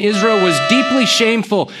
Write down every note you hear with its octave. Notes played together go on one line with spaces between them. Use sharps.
D5 E5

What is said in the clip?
Israel, was deeply shameful.